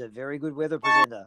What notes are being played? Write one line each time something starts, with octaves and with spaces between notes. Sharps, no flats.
D#4 A5 C#6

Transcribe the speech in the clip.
a very good weather presenter,